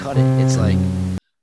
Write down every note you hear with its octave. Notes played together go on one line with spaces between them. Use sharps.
C3
F#2